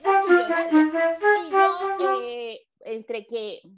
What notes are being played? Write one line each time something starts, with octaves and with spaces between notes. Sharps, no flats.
G4
F4
E4
D#4
E4
G#4
G4
G4
F#4
G4